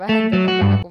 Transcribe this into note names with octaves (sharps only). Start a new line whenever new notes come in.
A3
F#3
F#4
G2